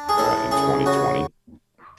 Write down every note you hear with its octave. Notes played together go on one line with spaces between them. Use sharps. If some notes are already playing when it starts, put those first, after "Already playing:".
Already playing: D4
G#4
A2 A4
C#3 G#4
C#3 F#4